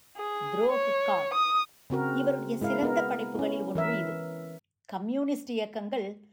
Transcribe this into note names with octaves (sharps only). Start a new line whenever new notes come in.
G#4
C#5
D#6
C#3 C4 F#4 A#4
G#3 E4 A#4 F5
B3 A#4
C#4 E4
E3 A#4 E5